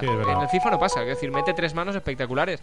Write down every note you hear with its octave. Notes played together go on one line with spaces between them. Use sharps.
B4 B5
F#5 C#6
B5
F#5
G#5
B4
B4 B5
B4
B4 G#5 C#6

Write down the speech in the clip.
Sí, es verdad. en el FIFA no pasa. Es decir, mete tres manos espectaculares.